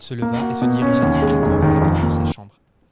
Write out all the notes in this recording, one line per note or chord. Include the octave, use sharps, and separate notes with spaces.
A#3
F#4
B2
C#4
D#2
G#3
F1
D#3
F2
A#3